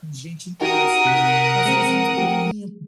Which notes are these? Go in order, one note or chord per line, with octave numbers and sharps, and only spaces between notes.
D#4 F#4 G4 A#4 F#5 D#6
C3 F#6 B6
G#3 C4
F3 A3 G4